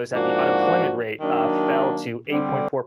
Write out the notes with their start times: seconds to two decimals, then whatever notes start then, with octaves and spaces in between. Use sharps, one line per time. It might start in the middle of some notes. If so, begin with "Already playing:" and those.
0.13 G#2 F3 A#3 D4 F#4
1.20 D#3 F#3 A#3 D4
2.28 D3 G3 C4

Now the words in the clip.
is that the unemployment rate uh, fell to 8.4